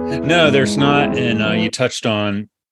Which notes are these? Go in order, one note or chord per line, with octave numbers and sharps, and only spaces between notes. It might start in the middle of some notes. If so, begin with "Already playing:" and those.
Already playing: E2 G#4 B4
E4
E4
G#2
G#2
E2 F4 A4
E4 G#4
G#3
C4 E4
G#2 E3 G#3
G#2
F3 B3
A3